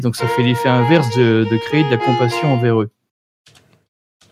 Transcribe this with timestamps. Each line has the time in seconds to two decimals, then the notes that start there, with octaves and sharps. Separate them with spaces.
0.18 F4 A#4
0.49 A#4
0.79 G#4
1.09 A#4
1.40 A#4
1.71 G#4
2.00 F4 G#4
2.30 F4 A#4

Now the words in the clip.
Donc ça fait l'effet inverse de créer de la compassion envers eux.